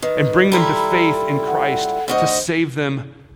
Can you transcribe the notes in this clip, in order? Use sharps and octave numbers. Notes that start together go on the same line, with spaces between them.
D#3 B4
G3 E4 F4 A4 A#5
F#5
D2 F#4 C5 D#5